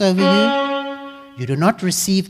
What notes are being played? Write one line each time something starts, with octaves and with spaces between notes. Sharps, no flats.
C#4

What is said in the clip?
over you. You do not receive